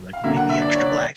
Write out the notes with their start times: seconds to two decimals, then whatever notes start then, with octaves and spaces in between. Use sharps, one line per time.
0.13 F5
0.24 D3 F#3 A#3 E5
0.36 F#5
0.49 E5
0.62 D5
0.74 C#5
0.86 D5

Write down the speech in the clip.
Like, let me be extra black